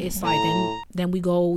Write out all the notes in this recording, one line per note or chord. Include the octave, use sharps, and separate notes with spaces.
A2 A#5